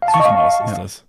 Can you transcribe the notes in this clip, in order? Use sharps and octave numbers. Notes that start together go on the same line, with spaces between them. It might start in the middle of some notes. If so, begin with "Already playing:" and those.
F5
A5
C#6
D#5
F5